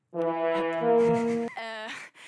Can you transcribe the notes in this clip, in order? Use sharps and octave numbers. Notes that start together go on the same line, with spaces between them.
E3
A#3